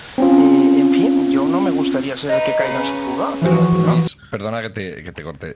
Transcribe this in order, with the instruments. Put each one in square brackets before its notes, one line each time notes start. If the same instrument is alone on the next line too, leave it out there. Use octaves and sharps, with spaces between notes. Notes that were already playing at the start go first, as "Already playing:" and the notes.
[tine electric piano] C4 C#4 F4
[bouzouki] D#4 B4 [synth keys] A#5
[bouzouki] C#3 C#4 B4
[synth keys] E3 F3 F#4